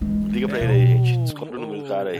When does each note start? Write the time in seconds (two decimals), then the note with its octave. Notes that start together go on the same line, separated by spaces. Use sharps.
0.01 E3 G#3
0.61 B2